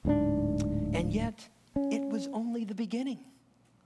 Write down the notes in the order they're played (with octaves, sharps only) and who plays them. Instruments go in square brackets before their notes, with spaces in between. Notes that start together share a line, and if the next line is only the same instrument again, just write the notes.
[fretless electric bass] D1 G#2 C#4 D4
C#4